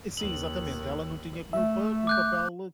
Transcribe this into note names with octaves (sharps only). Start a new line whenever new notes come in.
D#2 F#7
A3 E5
D6 F#6 G6